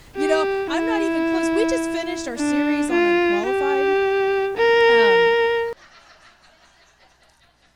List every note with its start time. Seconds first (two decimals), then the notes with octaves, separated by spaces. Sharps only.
0.16 G4
0.71 E4
2.37 D4
2.91 F4
3.47 G4
4.57 A#4